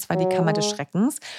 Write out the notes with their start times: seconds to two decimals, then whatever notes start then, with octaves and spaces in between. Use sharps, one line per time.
0.14 F#3
0.45 G#3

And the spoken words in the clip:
zwar die Kammer des Schreckens.